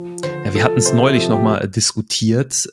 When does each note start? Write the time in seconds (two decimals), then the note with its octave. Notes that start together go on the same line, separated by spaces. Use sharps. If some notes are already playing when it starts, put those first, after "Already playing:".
Already playing: F3
0.23 D3 C5
0.54 F3 A4
0.85 C3 C5
1.16 F3 A4
1.32 G4